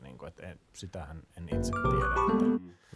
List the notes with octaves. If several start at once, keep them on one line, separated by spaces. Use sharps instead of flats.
G1 F#2 A#3 B4
D6 F6
A#1 C3 G4 B4 D6
C#6 D#6 F#6
G4 A5 B5 C#6 D6
G3 G#3 A#3 B3 A4